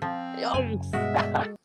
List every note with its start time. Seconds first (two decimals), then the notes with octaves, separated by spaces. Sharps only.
0.02 F3 C4
0.54 F#2 C#3 G#5
0.93 G2 B2 G#3 F#4 E5
1.40 A4